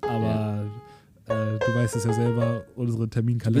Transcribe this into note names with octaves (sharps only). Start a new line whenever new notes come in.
G#4
C#5
C5
A#4
G#4
A#4
C#5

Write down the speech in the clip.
Aber ja äh, du weißt es ja selber, unsere Terminkalender.